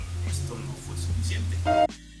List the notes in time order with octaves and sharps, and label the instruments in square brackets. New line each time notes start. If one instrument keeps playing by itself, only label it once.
[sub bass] F2
C#3
F2
[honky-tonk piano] D#4 F5